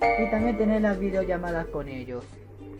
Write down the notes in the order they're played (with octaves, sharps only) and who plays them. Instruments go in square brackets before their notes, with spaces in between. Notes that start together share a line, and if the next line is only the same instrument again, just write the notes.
[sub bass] F1 [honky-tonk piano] D4 C7 C#7 [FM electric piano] A#4 [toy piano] F5 G5